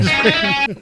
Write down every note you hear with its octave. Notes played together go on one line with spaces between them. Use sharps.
D#4
C#4
D#4
E4
C#4